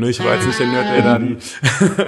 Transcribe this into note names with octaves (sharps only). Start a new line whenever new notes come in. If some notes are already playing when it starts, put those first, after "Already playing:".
F#3
A3
G#3